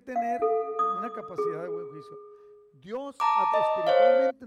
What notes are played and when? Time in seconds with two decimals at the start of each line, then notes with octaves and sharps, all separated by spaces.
0.16 F5
0.42 A4
0.79 D#6
1.38 G#4
3.20 A5 A#5 D6
3.54 D#5
3.87 C5 C#5 F5